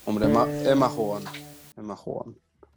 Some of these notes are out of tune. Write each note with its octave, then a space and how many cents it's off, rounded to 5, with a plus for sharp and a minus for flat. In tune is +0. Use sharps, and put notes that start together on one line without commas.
D3 +0 D4 +0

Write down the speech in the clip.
Hombre, es más, es más jugón. Es más jugón.